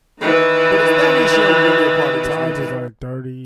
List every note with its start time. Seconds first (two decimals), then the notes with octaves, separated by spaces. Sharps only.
0.21 D#3 E3